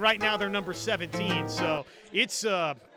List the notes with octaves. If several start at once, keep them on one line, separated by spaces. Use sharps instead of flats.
G#4 B4 E5
B4
A2
A2 F3 A4
A2 B3 D#4 G4 A#4 A#5
B3 C4 D#4 G#4